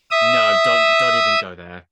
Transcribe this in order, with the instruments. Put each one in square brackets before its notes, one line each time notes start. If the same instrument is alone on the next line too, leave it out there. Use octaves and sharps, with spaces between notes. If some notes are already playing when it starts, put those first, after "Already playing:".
[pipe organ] E5 D#6